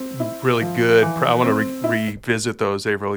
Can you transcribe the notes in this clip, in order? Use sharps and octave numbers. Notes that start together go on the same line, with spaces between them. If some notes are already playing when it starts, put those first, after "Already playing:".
Already playing: C4
E4
F3
E3
C4
E4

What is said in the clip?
really good. I want to re- revisit those, Avril.